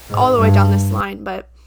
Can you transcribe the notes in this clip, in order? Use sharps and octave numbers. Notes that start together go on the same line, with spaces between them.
G#2
G2